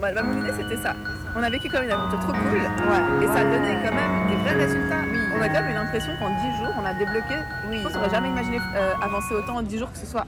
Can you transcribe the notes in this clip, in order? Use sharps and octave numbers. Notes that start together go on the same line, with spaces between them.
G#2 F#6
F#6
F#7
F#6
F#6
F#6
F#7
F#6
F#2 D#6
A#5
G#2 A#6
A#5
A#2 A#5
A#5
C#3
A#5
C#3
A#6
G#2 F#7
C#7
F#2
C#7
G#2
F#7
C#3 G#6
G#6
C#7
G#6
D#3 A#6
F#6
F#6
F#7
G#5
F#7
F#6
A#6
F#6
F#6
F#6
F#7
F#3 F#6
F#7
C#7
F#6
C#6
D#7
D#7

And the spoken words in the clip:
mon idée c'était ça. On a vécu comme une aventure trop cool. Ouais. Et ça ouais. donnait quand même des vrais résultats. Oui. On a quand même eu l'impression qu'en 10 jours, on a débloqué. Oui. Je pense qu'on aurait jamais imaginé euh, avancer autant en 10 jours, que ce soit